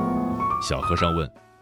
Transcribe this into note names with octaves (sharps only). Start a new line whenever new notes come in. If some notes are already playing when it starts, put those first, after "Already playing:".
Already playing: A2 F3 G#3 B3 C#6
C#6
D6
D#6
E6